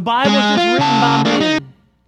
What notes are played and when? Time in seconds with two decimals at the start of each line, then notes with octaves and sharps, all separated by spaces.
0.25 G#3 G#4
0.57 F4
0.79 C#3 A5
1.25 A#3 D4
1.41 D#4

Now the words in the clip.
Bible is just written by men.